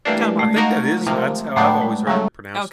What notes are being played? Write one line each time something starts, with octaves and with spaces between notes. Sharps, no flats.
E3 G3 A3 A#3 D4
G#3
A3
A#3 D#4 F#4 A#4
C3 F3 A#3
A2 F#3 A3 B3 D4 G4
G#3
C#3 F#3 G3 A3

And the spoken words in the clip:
Katamari. I think that is Reroll. that's how I've always heard it pronounced.